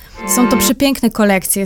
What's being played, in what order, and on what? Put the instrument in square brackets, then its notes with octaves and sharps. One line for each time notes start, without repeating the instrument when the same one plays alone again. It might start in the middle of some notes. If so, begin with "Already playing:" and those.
[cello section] G3 A#3 F4 A4 C5